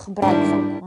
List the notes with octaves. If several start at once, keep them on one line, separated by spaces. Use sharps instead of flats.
D#3 G3 D4 E4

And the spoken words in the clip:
gebruik van kon